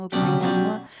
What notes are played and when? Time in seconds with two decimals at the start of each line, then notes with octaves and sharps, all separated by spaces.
0.12 B2 F#3 C#4 G4 D5
0.22 D3
0.32 C#3
0.41 B2 F#3 C#4 G4 D5